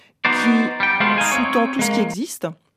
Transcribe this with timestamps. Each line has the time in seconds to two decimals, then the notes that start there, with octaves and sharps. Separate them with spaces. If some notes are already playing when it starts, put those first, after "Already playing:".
0.25 B3 D#4 F#4 C5 D5
0.80 G3 G5
1.00 G#3 A3 B3 F4 F#4 C5
1.18 D#4 F5 G#5
1.32 C4 C#5
1.79 G#3 A#3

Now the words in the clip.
qui sous-tend tout ce qui existe.